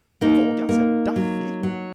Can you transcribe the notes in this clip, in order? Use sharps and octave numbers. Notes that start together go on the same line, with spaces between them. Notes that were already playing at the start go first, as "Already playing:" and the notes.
A#3 D#4
A#3
F#3
F#3